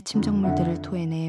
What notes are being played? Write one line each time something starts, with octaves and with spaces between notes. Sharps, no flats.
F2 D3
F2 D3 E5 F#5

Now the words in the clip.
침정물들을 토해내